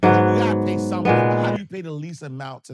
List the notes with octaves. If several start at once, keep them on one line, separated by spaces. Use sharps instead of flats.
G#2 F#3 B3
A#2 G#3 B3